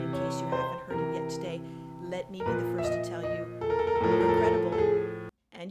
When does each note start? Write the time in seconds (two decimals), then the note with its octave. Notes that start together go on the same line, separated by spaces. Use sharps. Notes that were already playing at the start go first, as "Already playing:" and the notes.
Already playing: C3 E3
0.13 C#5
0.52 C5
0.90 C3 E3 A#4
2.40 A#4
2.46 A#2 F3 B4
2.78 E5
2.84 D#5
3.23 D#5
3.61 A4
3.70 A#4
3.79 A4
3.87 A#4
3.96 A4
4.01 A2 F3 A#4
4.12 A4
4.20 A#4
4.29 A4
4.37 A#4
4.45 A4
4.72 A4
4.78 G#4